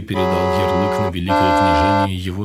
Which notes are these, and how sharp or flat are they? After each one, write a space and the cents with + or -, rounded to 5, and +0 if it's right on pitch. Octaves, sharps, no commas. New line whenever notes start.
F#3 +5 G#4 +0 B5 +0
D4 +0 C5 -15 F5 -40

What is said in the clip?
передал ярлык на великое княжение его